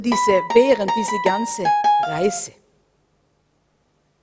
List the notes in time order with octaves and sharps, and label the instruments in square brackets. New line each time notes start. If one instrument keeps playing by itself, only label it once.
[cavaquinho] B5
A#5
A#5
B5
A#5
G#5
G#5
F5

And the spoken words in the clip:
diese, während diese ganze Reise.